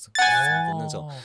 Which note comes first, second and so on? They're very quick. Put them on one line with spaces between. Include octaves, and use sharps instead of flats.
A6 F#5 G#5